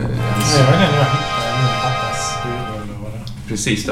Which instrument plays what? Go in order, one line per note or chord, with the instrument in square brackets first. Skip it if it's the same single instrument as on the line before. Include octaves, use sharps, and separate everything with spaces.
[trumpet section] A#3 G#4 C5 D#5 G5 D#6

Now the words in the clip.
hans... Ja, det var den jag hittade i min pappas byrå eller vad det Precis, det